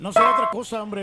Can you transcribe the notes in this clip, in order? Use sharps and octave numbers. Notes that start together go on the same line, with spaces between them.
E5 C6 C#6